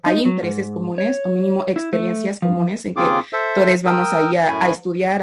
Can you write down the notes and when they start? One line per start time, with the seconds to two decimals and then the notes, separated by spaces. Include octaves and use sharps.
0.06 D#4
0.25 F#3
0.43 G#2
0.98 C#5
1.76 E4
1.93 A3
2.42 F3
2.96 D#2 C#3 C4 F4 G#4 D6
3.33 A4 C5 E5
3.86 A#4 G5 D#6 E6
4.48 F#2 A2 A3 E4 G#5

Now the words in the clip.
hay intereses comunes o mínimo experiencias comunes en que todos vamos ahí a, a estudiar